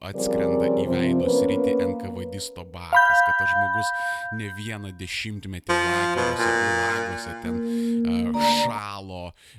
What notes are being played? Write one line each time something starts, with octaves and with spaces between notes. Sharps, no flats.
C#3 F3 G3 C4 A#4 D5
C3 F3 C4
A#3 B3 C#4 B4
F5 B5 G6
F3
B2
A#2
A#3
D2 D5 A#5